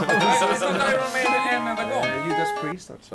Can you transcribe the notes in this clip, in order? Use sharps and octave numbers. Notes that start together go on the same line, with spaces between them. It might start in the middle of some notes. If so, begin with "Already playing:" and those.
Already playing: D4
G#5
A#3 G5 A#5
A#3
F4
A#3
C4 G#5 C6
D#4
D#4
D#4
G#4
D4